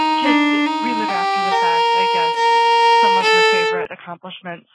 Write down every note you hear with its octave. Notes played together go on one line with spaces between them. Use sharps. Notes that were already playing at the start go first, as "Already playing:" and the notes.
Already playing: D#4
D4
D#4
G4
A#4
A#4
A4